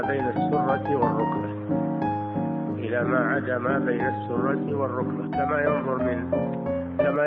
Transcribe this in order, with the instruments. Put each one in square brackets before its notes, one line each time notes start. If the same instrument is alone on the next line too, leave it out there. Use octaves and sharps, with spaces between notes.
[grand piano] G#2 G5
G#5
D#3 F#3 A#3 C#4 F#5
F#5
G#2 G5
G#5
D#3 F#3 A#3 C#4 A5
A#5
G#2
D#3 F#3 A#3 C#4
G#2 G#5
D#3 F#3 A#3 C#4
G#2
D#3 G3 B3 D4
G#2
D#3 G3 B3 D4
G#2 G#5
D#3 G3 B3 D4
G#2
D#3 G3 B3 D4
F2 F#5
C#3 F3 A#3 C#4 D5
F2 D#5
C#3 F3 A#3 C#4 D5
F2 C#5
C#3 F3 D5